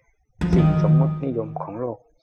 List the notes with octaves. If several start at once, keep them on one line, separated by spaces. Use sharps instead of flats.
F3
F3
D#3